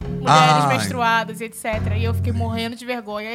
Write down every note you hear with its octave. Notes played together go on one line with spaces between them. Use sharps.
C#3 F3
F#2 C3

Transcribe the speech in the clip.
Mulheres Ai. menstruadas e etc. E eu fiquei morrendo de vergonha.